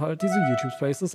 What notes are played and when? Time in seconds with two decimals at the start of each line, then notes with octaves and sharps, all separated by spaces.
0.21 E5
0.32 F#5
0.43 E5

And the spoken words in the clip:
halt diese YouTube Spaces